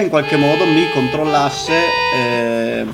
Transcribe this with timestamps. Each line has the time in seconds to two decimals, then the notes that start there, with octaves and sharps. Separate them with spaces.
0.20 G#4 A4
1.24 G4
1.66 B4 A#5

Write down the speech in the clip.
in qualche modo mi controllasse eh,